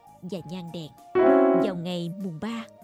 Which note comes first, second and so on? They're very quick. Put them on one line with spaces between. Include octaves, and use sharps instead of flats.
F#4 E4 C4 C#4